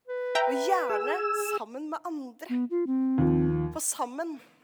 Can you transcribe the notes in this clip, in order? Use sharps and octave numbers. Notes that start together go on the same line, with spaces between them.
B4
E5 G5 A#5
G#4 E6
B3
F4
C4
D#2 F3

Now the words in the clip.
og gjerne sammen med andre. For sammen